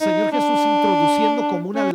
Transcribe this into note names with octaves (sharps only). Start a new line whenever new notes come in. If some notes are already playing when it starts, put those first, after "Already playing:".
Already playing: D#4
D4
C#4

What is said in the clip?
Señor Jesús introduciendo como una de